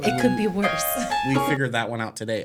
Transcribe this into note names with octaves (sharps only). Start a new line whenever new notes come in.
F5 F#5
G#5
C#5 D#5 F5 G5
G#5 A5
G#4 A#4 C#5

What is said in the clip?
It could be worse. We figured that one out today.